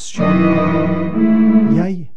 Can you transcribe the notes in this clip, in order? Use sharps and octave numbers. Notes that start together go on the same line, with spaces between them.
F#2 D#3 E3 E4 B4 D#5
G#2 A3 E4